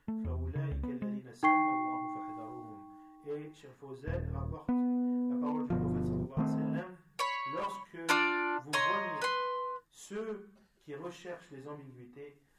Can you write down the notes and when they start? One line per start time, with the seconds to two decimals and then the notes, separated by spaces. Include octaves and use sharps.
0.08 A3
0.25 E2
0.55 C#3
0.71 C#2
0.83 B3
1.02 G#3
1.43 D#4 G5 C#6 C7
4.08 D#1
4.69 B3
5.70 G1 B2 F3
6.37 D#3 A3 C4
7.19 C#5 B5
8.09 D4 F4 D5
8.73 C#5 D#5 A#5 C6
9.22 B4 C6